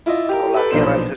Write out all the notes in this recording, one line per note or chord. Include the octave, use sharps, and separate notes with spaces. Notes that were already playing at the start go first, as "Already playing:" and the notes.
E4 F4 D5 D#5
G4 A#4
G4 A4 B4 D5 G5
B1 A#2 F3 D4 C5 E7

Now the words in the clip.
con la tierra, él se